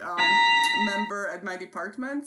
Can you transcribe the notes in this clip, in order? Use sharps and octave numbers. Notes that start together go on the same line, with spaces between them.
A#5 B6